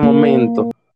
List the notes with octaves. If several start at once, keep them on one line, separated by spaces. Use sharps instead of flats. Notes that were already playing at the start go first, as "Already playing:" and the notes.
A#3